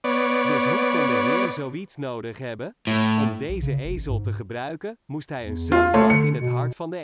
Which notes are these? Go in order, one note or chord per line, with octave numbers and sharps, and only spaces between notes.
B3 C#5 D5
A2
A#1
C#3
F1
A1
G#2
E2
F4
A3 C#5 C6
D3 C#7
B2